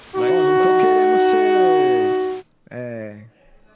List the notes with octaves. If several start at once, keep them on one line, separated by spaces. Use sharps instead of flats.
D#4 F#4